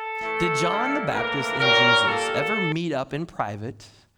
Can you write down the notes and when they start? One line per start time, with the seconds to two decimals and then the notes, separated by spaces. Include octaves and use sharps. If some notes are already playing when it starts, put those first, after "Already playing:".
Already playing: A4
0.21 E3 A3 E4
0.67 D3 G3 A#3 E4
1.13 A2 E3 A#3 D4 A#4
1.60 A#2 G3 C#4 A#4
2.05 A#2 G3 A#3 A4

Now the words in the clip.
Did John the Baptist and Jesus ever meet up in private